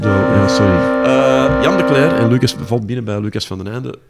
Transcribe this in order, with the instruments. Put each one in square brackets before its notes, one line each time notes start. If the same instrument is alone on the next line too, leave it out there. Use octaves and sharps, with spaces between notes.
[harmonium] C4 A#4 D5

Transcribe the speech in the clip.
Ja. Ja, sorry. Eh, Jan de Cler en Lucas valt binnen bij Lucas van den Einde.